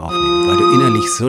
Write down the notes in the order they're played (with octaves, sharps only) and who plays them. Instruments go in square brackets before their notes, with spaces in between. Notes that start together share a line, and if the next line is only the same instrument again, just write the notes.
[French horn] F3 [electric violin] D#6